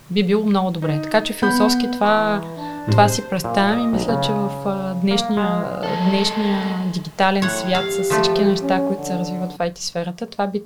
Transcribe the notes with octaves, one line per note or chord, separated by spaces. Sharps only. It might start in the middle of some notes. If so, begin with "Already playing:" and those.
D#4
B3 F#5 B5 G6
E3 A#5 C#6
D4 A5
C3 C5
A#2
D#5
B1
C#3
A#3
G#3
G#3 A4
A2 C#5 F#5
G4 F5
F3 A3
C#4
D3